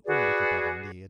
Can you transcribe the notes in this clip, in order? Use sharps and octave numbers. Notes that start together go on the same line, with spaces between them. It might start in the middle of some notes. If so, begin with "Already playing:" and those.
F#4 G#4 B4 D5